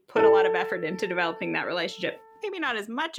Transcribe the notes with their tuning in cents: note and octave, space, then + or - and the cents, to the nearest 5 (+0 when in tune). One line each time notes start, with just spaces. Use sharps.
A4 +15